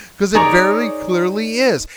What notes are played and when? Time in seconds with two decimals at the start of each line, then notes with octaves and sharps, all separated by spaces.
0.35 D#4 G#4 A#4 C#5 D5 A#5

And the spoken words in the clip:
because it very clearly is.